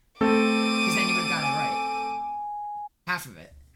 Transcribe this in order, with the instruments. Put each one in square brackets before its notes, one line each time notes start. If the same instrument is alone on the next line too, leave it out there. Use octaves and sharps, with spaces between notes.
[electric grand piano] A3 C4 A4 [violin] D6 D#7
[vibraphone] G#5